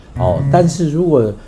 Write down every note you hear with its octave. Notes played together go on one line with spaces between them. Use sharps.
B2
F2
A2
C#3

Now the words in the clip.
哦。但是如果